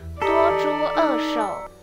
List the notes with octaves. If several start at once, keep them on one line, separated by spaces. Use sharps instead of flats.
G4 A4 D5 D#5 A#5 B6 C#7
D#4 E6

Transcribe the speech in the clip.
多诸恶兽